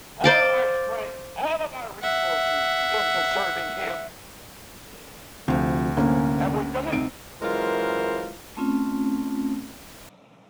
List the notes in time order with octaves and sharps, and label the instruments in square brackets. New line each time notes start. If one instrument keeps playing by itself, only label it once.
[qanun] C5 D5 F5
[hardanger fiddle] E5 F#5
[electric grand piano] D2 [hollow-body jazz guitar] C3 F3
[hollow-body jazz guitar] C2 G#2 D3 [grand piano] A#3 C#4
[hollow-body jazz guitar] C2 C4 D#4 [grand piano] D7
[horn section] F#2 E3 G#3 F4 A#4 C5
[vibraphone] A3 C4 C#4 F4